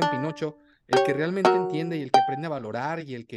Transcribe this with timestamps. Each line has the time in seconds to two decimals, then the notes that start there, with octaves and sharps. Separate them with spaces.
0.02 D4
0.93 G4 C#5
1.45 F#3 F#4 A#4
2.14 G5